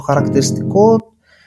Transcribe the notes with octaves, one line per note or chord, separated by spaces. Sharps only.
G#2 C3 F3 G#3 A3 D#4